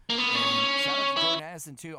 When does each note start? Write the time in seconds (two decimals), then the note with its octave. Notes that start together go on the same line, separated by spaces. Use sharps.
0.10 A#3
0.18 B3
0.35 C#4
1.17 E4